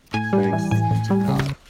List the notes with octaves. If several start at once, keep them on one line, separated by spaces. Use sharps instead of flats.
A2 G#5
G3
E3
A2 G#5
A2
G3
C#3